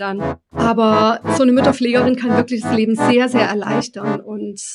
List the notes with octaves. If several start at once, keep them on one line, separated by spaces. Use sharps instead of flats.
E2 C#3 E3
E2 C#3 E3
G#2 E3 A3 E4
G#2 E3 A3 E4
F#2 C#3 E3 G#3 B3
F#2 C#3 E3 G#3 B3
G#2 E3 B3
G#2 E3 B3
B2 G#3 B3 D4
B2 G#3 B3 D4
C#3 G#3 D4
C#3 G#3 D4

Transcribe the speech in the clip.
dann. Aber so eine Mütterpflegerin kann wirklich das Leben sehr, sehr erleichtern. Und